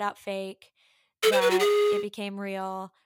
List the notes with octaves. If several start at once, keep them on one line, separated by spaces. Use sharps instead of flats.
A4
C5
B4
F#4
G#4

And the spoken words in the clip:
out fake, that it became real,